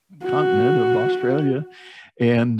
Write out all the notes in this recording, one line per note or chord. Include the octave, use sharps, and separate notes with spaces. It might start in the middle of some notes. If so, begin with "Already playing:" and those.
F#4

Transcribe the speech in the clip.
continent of Australia. And